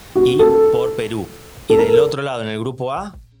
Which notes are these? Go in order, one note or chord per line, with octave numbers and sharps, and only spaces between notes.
F#4
A4
A4
A#4